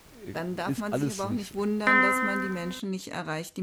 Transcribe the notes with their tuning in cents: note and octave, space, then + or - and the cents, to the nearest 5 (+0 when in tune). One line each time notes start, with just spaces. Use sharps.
C4 -35